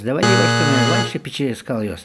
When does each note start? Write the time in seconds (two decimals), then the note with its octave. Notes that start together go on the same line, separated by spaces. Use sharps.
0.23 A#2 G#4 F#6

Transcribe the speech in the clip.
Давай ебать, что мне ваньше пече скалёс.